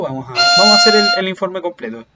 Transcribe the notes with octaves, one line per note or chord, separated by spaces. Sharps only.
F5 F6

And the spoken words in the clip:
Vamos a, vamos a hacer el, informe completo.